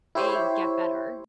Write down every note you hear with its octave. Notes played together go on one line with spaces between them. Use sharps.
E4 G4 C5 C#5